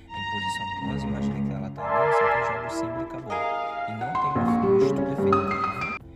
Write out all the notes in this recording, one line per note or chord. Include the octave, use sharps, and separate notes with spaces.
A#5
C#2
A#4 D5 E5 G#5 A5 C6
E4
G#4 A#4 D#5 F5
F#5
C6
A#1
C#6
G3
C#3
C#4
G2
D#6
C7
D#6
D7